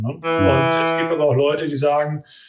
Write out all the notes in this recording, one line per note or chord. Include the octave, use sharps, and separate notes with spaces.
E3